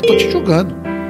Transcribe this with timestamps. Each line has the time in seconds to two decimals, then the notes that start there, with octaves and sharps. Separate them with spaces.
0.03 A#4
0.08 A4
0.13 G4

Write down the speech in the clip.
estou te julgando.